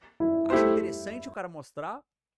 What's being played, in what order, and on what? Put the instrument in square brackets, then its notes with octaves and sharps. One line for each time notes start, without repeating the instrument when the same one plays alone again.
[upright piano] E4
[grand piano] A3 E4 G4 C5